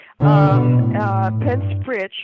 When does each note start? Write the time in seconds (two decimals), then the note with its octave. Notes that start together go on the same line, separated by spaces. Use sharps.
0.20 D3
0.50 B2
0.80 A2
1.09 A2
1.39 G2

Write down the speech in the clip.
um, uh, Pence Fritsch.